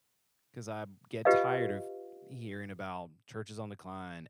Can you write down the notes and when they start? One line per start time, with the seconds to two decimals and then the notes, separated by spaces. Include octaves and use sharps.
1.25 F4 G4 B4 D#5 F5